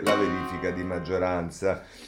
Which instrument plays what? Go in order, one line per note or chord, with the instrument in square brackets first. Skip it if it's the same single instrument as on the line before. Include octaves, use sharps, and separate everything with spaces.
[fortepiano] C4 D#4 [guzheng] F#4 F#5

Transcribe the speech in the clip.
la verifica di maggioranza.